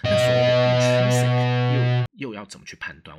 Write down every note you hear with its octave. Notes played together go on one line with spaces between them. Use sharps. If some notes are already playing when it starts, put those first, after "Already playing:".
B2 D#5